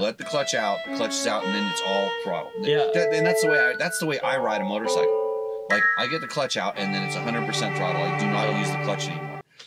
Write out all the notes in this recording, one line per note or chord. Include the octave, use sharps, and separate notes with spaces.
E5
C#4
A#4
A4
E5
F#6
C5 C#5 G5 G#5 A#5 D6
A4 C5 C#5 G5 B5
E6 G#6 A#6 B6
D3 G4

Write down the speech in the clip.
let the clutch out, the clutch is out, and then it's all throttle. Yeah. That- and that's the way I that's the way I ride a motorcycle. Like I get the clutch out, and then it's 100 percent throttle. I do not Oh. use the clutch anymore.